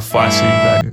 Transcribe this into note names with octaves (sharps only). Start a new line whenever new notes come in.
G2 E3 A3 E4 E5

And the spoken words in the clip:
fácil da,